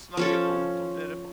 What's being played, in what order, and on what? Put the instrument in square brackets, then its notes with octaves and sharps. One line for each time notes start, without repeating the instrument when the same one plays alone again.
[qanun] F3 C#4 A4